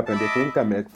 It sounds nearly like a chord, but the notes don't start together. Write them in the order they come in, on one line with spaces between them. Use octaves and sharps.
A5 E5 B5 D6 D#5